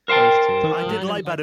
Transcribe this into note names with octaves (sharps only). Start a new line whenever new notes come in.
A#4 C5 F5 G5 A5